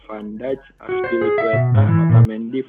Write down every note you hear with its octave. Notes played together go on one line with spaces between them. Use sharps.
F#4
C5
G#4
E5
B2
G#2
E3
A#2